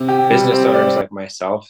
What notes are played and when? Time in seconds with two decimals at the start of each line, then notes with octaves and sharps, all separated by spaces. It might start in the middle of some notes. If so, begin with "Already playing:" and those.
Already playing: C3
0.08 G4
0.30 G3
0.52 C4
0.73 D5